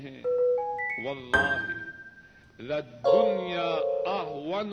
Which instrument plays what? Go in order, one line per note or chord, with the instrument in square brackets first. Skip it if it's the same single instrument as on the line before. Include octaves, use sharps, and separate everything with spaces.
[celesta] B4
B4
G#5
B6
C#7
[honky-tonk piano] G6
[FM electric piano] A4 A#4 C5 C#5 F5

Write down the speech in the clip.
ہیں، واللہ لدنیا اہون